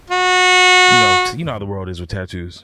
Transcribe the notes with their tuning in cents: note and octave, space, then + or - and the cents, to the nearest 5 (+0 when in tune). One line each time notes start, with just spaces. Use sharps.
F#4 -25